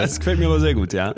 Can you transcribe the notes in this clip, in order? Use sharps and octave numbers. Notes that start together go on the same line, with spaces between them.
D#2
D3
F2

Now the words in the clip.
das gefällt mir aber sehr gut, ja.